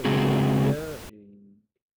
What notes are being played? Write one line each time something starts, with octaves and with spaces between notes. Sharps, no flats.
C#3 G#3 C4 F#4 G#4